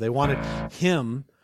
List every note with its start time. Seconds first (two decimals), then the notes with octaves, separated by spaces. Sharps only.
0.24 A1 C#3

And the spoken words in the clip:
They wanted Him